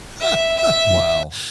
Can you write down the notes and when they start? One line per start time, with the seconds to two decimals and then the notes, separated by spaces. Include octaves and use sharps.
0.20 E5
0.57 E5